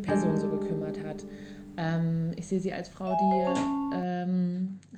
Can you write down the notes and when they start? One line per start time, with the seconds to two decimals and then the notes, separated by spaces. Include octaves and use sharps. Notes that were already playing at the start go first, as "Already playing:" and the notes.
0.08 G3 G#3 D4 G4 A4
3.07 E5 G#5
3.31 C5
3.45 C#4 A5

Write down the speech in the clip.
Person so gekümmert hat. Ähm, ich sehe sie als Frau, die ähm,